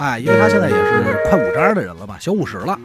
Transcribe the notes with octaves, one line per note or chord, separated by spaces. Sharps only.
A#4 C#5
G#4 A#4
C#5
A#4 D#5
D#5